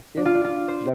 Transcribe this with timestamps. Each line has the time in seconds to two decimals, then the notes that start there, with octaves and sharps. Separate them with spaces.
0.17 D4
0.25 F4
0.35 D4
0.44 F4
0.68 C5